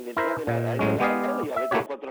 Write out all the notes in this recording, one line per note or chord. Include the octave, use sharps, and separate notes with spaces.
E4 A#4 C5 E5
A#2
A2 F#3 G#3 C#4
G#3 B3 G4 G#4 D5 F5
E5
A3 A#3 E4 F#4 G4 C#5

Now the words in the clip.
detrás de la, del alambrado iba a haber tres, cuatro